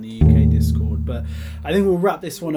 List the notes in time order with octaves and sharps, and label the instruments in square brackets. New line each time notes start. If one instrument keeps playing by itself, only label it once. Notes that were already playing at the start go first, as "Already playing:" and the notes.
[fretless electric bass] D#2 A2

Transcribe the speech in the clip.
the UK Discord. But I think we'll wrap this one